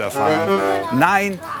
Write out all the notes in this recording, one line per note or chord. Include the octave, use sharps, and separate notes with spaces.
C#3
D#3
E3
G3
G2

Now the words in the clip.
erfahren. Nein,